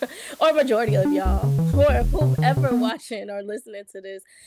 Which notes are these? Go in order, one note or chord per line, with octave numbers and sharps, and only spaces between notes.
C#3
D4
C2
C#3
E3
F#2
D2
E1
C3
D#3
C3
B3